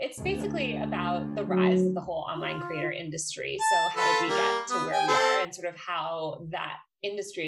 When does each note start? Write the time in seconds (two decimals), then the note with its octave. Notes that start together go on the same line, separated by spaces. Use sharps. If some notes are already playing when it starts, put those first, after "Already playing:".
0.18 D2
1.48 F#3
2.36 F4
3.60 A5
3.96 F4 A4 B4
4.28 G3 A#3
4.70 B3
4.92 G5 G#5
5.08 C4 A4 C5